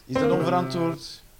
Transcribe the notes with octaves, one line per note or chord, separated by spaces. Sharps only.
C4
A#3
D#3
C3